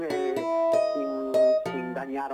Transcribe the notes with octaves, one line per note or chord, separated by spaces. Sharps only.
F#4
E4
D#5
D#5
F3